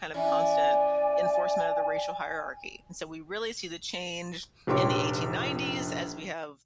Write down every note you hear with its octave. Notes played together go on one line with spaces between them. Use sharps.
E3 C#4 E4 D5 G#5
F1 A#1 G4 C#5 C6 D6